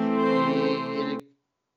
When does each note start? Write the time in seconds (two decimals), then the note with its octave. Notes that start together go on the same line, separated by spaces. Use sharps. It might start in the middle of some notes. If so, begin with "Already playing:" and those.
Already playing: E3 A3 C4
0.16 C5
0.58 C5